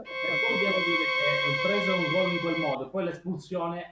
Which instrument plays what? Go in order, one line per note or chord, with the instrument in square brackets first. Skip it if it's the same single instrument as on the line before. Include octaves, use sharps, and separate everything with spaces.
[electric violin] C5 C#6